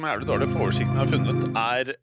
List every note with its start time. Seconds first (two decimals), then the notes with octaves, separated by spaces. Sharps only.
0.13 D#2 G#2 C3 F4 D6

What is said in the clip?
meg jævlig dårlig, for oversikten jeg har funnet, er